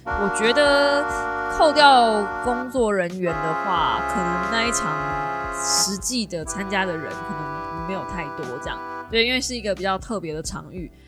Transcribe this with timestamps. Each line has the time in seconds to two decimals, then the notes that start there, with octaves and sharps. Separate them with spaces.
0.06 A#3 D4 F#4 A#4
3.25 C#4 F4 G#4 C5 E5
6.45 E4 G4 B4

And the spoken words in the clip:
我觉得扣掉工作人员的话，可能那一场实际的参加的人可能没有太多这样。对，因为是一个比较特别的场域，